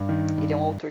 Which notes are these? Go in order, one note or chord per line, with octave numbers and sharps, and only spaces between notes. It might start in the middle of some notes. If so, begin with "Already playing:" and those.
Already playing: G2
D#3
G2